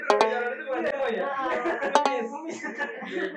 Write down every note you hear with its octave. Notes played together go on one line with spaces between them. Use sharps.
G#3
A3
D4
C#4